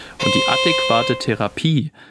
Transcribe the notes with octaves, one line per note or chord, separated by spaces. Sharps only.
C5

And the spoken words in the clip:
Und die adäquate Therapie